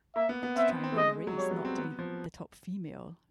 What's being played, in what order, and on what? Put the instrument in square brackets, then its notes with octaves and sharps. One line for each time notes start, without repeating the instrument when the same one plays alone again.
[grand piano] A#3 [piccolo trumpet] E5
[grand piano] B3
B3
[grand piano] C4 [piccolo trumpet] E5
[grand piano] B3
C4
A3
[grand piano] G#3 [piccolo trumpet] D#5
[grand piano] F#3
[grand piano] G3 [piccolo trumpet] C#5
[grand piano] B3
C4
B3
F3